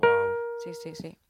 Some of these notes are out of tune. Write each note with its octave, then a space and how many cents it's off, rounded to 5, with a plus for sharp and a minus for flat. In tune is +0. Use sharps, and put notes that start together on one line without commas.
A#4 +15